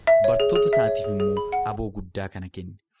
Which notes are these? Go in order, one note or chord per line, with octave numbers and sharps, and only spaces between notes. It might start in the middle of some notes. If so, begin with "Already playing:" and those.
E5
C#5
G#4
G#4
E5
C#5
G#4
G#4
B5
F#5